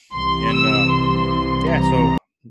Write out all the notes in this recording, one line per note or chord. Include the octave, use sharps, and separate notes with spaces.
C2 C3 E3 C6
E6
C6
A#5